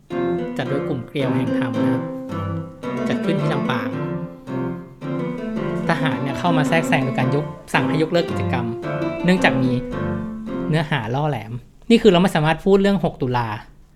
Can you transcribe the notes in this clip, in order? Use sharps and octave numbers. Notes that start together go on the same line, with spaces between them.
E2 C3 F3 F4
B3
F2 D3 F3
D2 C3 E3 B3
C4
D2 C3 E3 C4
G2 E3
C2 B2 B3
A3
B3
A3
G3
D2 D3 F3 A3
A3
B3
C4
E2 D3 F3
C2 C3 F3
D2 D3 F3 C4
B3
A3
E2 D3 F3 G3
A3
B3
C4
B1 B2 D4
E4
C4
B1 B2 B3
C4
A3
F2 D3 F3
D2 C3 E3
G4
G2 F3 F4
F2 D3 F3 E4
E4
D4
B1 A2 E3 C4
B3
G2 D3 F3 A3
C2 C3 F3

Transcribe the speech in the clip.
จัดโดยกลุ่มเกลียวแห่งธรรมนะครับจัดขึ้นที่ลำปางทหารเนี่ยเข้ามาแทรกแซงโดยการยกสั่งให้ยกเลิกกิจกรรมเนื่องจากมีเนื้อหาล่อแหลม นี่คือเราไม่สามารถพูดเรื่อง 6 ตุลา